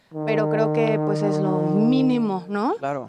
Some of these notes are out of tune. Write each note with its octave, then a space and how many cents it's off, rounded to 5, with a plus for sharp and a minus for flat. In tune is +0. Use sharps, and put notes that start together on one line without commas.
D#3 -30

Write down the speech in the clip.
pero creo que pues es lo mínimo, ¿no? Claro.